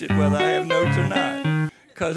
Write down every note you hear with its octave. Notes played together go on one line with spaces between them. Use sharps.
G2
F#4
C5
G#2 C#3
C#4
D#3